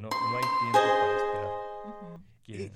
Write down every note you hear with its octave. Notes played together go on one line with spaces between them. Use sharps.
C6
C6
G#4 C5 D#5